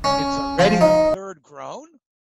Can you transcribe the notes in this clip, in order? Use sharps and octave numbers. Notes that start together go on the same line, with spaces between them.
C#4
F3
D#4